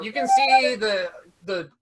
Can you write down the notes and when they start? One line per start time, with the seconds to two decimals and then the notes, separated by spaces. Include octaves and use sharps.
0.16 F5
0.27 G5
0.38 G#5
0.47 F5
0.50 G5
0.62 D5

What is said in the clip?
you can see the the